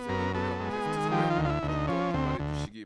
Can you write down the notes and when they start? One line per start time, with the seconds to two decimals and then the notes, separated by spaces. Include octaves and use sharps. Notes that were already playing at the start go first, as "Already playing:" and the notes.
Already playing: B3
0.09 F#2 A#4
0.34 B3 A4
0.60 G#3
0.73 G#4
0.86 D#3
1.11 F3 G4
1.30 F4
1.37 D2
1.45 F4
1.50 E4
1.63 D2
1.69 D#4
1.88 F3 C#4
2.14 D2 C4
2.39 D2